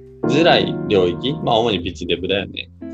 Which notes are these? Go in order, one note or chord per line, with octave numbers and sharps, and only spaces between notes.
D#3 F#3 A#3 F4